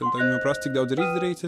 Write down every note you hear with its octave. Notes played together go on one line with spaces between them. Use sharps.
F#5 C6
C5 D#5 F#6 A#6 F7
B4 F#5 G5 D#6 F6 D#7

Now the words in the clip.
Un tad viņi man prasa, cik daudz ir izdarīts.